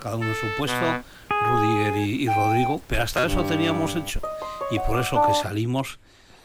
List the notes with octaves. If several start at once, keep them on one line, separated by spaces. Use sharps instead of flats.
A4
B2
G#4
G5
G2
D#5
C6
C#5
F#5
D6
D4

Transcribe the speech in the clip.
Cada uno en su puesto, Rudiger y, Rodrigo, pero hasta eso teníamos hecho. Y por eso que salimos,